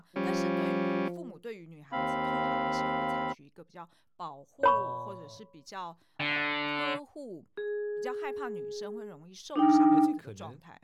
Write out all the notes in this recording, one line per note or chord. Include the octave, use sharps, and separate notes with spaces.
F3 G3 C#4
D#2 C4 F5 B5
C#5 B5 C#6
D3
G#4
D4 D#4 G5